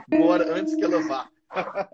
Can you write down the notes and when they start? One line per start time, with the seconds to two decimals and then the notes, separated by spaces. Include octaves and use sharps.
0.12 D#4 E4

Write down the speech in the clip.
agora, antes que ela vá.